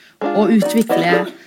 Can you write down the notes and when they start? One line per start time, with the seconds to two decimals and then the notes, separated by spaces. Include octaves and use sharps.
0.21 G#3 D4 F4
0.62 D#4 F#4 D5
0.89 B3 E4 D5 D#5
1.09 E4 G#4 A4 D5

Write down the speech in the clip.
å utvikle